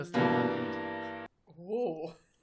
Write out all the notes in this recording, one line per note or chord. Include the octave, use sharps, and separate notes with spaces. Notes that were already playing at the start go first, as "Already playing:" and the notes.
G2 B2 E3 G3 A#3 B3